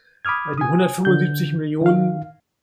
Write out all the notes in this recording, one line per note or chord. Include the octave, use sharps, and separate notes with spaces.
B5 D6 D#6 F6 G#6
G#5 D#6
D3 G6
D#3 F5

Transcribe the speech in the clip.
Äh, die 175 Millionen,